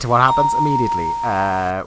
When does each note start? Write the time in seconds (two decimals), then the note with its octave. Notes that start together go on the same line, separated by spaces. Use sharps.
0.28 A#5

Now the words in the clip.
to what happens immediately. Uh,